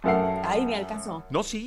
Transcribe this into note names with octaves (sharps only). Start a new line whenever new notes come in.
F#2 A3 A4 A#4 F#5 C7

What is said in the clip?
Ay, ni al caso. No, sí.